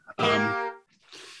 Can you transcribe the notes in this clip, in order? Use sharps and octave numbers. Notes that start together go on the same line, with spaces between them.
A#3 G4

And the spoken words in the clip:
Um,